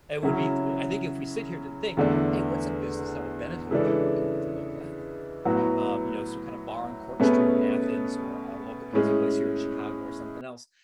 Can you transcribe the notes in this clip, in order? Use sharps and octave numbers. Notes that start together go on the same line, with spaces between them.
C#3 F#3 C#4 E4
E2 D3 A3 D4
C#3 E3 G#3 D4 A4
A2 F#3 B3 F#4
B2 A3 C#4 G#4 B4
A2 G#3 C#4 G#4